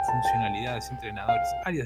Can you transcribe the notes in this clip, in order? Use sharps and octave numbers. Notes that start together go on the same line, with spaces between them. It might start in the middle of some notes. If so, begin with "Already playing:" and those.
Already playing: G5 G#5
A5
G5
F5